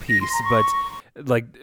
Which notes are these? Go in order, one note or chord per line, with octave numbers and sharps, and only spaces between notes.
A#6
C6
A#5
C#6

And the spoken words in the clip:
piece, but like